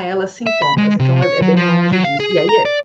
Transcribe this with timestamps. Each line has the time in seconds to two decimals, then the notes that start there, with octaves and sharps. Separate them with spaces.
0.47 E5
0.62 B5
0.78 G#3
1.00 C3
1.22 C#5
1.42 F#3
1.56 F3
1.92 F#3
2.05 F5
2.20 G#4
2.49 A#5
2.65 D5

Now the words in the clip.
ela sintomas. Então, é, é bem longe disso. E aí,